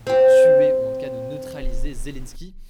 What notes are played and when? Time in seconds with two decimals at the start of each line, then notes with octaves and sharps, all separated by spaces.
0.07 C4 G4